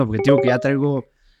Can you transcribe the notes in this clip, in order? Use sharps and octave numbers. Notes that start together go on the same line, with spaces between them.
G4
C#5
G4
D#5